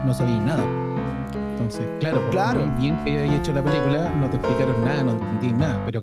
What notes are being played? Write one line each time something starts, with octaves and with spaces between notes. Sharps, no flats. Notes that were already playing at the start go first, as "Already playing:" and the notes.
Already playing: C2
F3
C3 A4 B4
C#2
G#3
E3
C3 A#4 C5
D2
D2
F3
D3 B4 C#5
F#2
A3 A#4 C5
F3
G2
G1